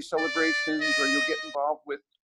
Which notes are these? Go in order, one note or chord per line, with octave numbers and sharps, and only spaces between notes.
D5
D#5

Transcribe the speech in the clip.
celebrations, or you'll get involved with